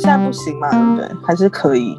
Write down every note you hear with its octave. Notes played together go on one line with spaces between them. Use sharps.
G3
A#3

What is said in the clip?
现在不行嘛，对不对？还是可以？